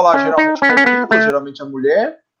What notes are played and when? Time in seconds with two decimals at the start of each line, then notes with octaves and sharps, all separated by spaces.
0.13 C#4
0.38 D#4
0.62 C#4
0.69 B3
0.77 C#4
0.86 B3
1.11 A3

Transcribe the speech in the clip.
lá geralmente comendo, ou geralmente a mulher,